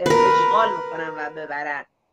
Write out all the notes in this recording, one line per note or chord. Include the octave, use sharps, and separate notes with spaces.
A#4 B4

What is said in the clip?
اشغال بکنن و ببرن.